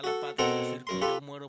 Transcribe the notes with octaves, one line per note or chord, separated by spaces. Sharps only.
F#4 A4
B2 C4 A4 A#4 F#5 A#5
F#2 A#4 C6
F4 G4 A4 B4